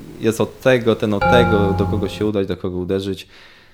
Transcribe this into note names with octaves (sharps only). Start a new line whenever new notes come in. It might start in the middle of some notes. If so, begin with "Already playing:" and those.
F#1 F3 C5 G#5 F6